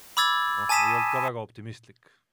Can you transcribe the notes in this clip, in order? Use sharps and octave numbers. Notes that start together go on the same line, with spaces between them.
B5 D6 E6 G#6 A6
G#5 A5 D#6 B6 D#7 E7